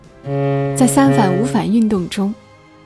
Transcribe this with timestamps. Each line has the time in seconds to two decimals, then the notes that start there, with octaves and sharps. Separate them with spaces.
0.27 C#3
1.05 C#3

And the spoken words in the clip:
在三反五反运动中，